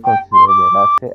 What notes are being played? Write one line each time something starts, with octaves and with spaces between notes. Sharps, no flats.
G5
C6
D6